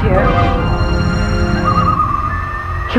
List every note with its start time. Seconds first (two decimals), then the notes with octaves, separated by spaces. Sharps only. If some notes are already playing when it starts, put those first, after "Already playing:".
0.12 B4 C5 F5 G5
0.54 G#2 F3 F6